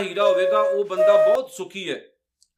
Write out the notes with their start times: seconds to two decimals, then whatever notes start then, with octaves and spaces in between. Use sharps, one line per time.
0.21 C#5
0.97 D#5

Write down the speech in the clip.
ਹੀਰਾ ਹੋਵੇਗਾ, ਉਹ ਬੰਦਾ ਬਹੁਤ ਸੁਖੀ ਹੈ।